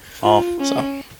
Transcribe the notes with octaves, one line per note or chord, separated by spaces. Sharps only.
F4
C#4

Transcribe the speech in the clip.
Ja. Så.